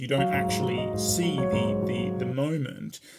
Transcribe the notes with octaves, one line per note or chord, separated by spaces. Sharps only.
F#3 F5
G#2
G#2
F#3
F#3 D#5
G#2
G#2
F#3
F#3 C#5
G#2
G#2
F#3
F#3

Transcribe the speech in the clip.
You don't actually see the the the moment,